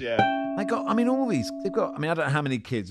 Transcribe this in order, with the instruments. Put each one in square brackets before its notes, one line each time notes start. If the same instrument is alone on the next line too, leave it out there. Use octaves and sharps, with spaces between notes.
[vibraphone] C#4 E5 [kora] G5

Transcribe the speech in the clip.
Yeah. They got, I mean, all these, they've got, I mean, I don't know how many kids.